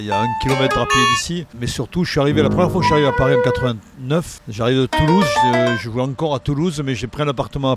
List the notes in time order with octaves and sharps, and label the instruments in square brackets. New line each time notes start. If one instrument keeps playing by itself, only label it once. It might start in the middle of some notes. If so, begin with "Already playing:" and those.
[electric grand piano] A5
[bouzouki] C4 C#5 D5
G#4
[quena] C#6 [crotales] A6 D#7 F7
[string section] G#1
B5
B4
[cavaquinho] D#4
A#4
D5
A5
E4
C5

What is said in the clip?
il y a un kilomètre à pied d'ici. Mais surtout, je suis arrivé la première fois que je suis arrivé à Paris en 89. J'arrive de Toulouse, je, je jouais encore à Toulouse, mais j'ai pris un appartement à